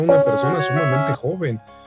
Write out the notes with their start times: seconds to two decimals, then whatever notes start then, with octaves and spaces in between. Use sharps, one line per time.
0.09 C#4 C#5
0.26 C#4
0.42 F#4
0.59 C#5
0.76 E5
0.92 C#4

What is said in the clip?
una persona sumamente joven